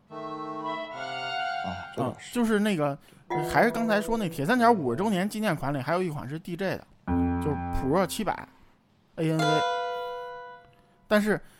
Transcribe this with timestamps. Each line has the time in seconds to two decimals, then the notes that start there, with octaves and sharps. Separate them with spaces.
0.10 D#3 A3 E5
0.61 E5 B5
0.94 C3 F5 F#5 F6
1.38 G5
3.30 E3 F4 D#5 F#5
4.57 A2
7.08 F2
9.39 B4 F5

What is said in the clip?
啊，就是那个 还是刚才说那铁三角五十周年纪念款里还有一款是 DJ 的，就是普若七百 ANV，但是